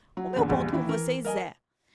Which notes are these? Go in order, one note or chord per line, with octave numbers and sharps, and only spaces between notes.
F#3
E2 A#2 D3
A#1 E2 A#2 G3
D#3 E3 E4
E3 A#4
A#4 D#5 G#5